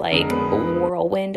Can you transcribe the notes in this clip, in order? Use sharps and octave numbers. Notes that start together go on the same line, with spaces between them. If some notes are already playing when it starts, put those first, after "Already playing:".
F2 D3 G#3 A#4
A#4
B3 B4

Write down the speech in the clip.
like whirlwind